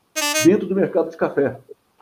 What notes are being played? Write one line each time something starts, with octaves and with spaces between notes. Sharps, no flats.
D#4
D4
D#4